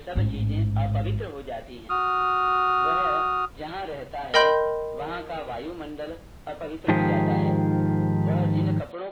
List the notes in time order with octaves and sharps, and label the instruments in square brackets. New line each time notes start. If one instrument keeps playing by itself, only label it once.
[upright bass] A1 G#2
[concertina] F#4 D#6 F6
[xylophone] A#4 D#5 G5 B5 C6 G6
[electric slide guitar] G#2 D#3 F3 G4 G#4